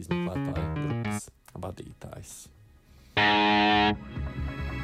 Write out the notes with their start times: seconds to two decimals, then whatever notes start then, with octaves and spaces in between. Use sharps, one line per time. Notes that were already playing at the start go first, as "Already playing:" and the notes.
0.11 F3
0.35 C#3
0.56 D#2
0.76 D3
0.90 A#2
1.05 G#2
3.17 G#2